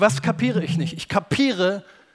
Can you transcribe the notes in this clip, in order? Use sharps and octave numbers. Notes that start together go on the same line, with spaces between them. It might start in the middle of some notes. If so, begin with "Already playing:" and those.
C3
E3
D3
F3
D3
E3